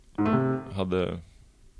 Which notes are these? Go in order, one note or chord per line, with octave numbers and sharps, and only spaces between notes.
G#2
A3
C3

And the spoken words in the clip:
hade